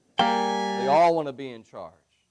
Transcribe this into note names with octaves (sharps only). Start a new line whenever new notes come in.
G3 A#3 G#4 G5 G#5 A#5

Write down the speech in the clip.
They all want to be in charge,